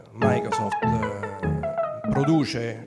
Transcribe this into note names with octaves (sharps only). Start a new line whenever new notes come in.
G#2 F#3 A3 G#4 G#5
A4 A5
G#5
E2 B2 A3 A4 A5
B4 B5
A4 A5
E2 D#3 F#3 A3 G#4 G#5
E5
E5
D#5
A2 G#3 D#5
F#5
E5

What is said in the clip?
Microsoft eh, produce